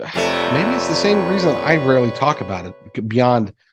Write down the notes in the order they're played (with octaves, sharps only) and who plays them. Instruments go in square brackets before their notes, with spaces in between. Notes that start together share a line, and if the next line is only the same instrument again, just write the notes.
[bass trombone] F2 [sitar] C3 A3 [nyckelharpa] B4 C#5 [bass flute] D5